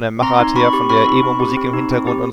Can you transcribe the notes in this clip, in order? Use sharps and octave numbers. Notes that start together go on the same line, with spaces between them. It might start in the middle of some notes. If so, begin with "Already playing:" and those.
C4 A#5 C6
D#4
C4 B5 C#6
G4
C4 B5 C#6
D#4
C4
G4
C4
D#4
C4
G4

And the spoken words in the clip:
der Machart her, von der Emo-Musik im Hintergrund und